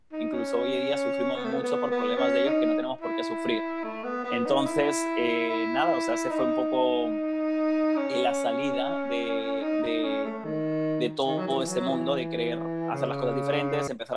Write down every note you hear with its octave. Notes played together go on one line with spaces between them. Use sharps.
D#4
C#4
B3
A3
B3
B3
B3
C#4
D#4
E4
A3
B3
B3
D#4
E4
E4
D#4
C#4
D#4
D#4
C#4
A3
D#3
D#3
F#3
E3
F#3
E3
C#3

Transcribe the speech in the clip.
Incluso hoy en día sufrimos mucho por problemas de ellos que no tenemos por qué sufrir. Entonces, eh, nada, o sea, ese fue un poco en la salida de, de todo ese mundo, de querer hacer las cosas diferentes, empezar